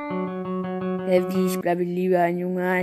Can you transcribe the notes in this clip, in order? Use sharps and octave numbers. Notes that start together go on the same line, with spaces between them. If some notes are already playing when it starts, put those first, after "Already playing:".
Already playing: D4
F#3
F#3
F#3
F#3
F#3
F#3
F#3
F#3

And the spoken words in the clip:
Hä, wie? Ich bleibe lieber ein Junge.